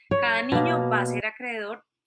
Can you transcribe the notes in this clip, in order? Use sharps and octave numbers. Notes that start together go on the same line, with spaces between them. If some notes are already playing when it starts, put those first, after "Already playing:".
C#5
B2 A#3